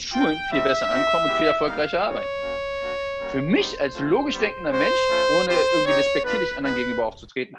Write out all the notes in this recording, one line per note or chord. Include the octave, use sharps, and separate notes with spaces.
C4 F4 G5
G3 C4 D#4 E5
C4 D#4 F#4
G#3 B3 E4 G4
G3 A#3 D#4 F5
G3 C4 F4 C#5
A#3 C#4 F#4
A#3 D4 F#4
G3 A#3 C#4 F#4
G3 B3 D#4 G4 C5
A3 C4 F4
G3 B3 E4 G4
G#3 C#4 F#4 C5
A3 C#4 F4
C4 E4 G4 C5
C4 D#4 G4 C#5
B3 D4 F4 B4
G#3 B3 D#4 B4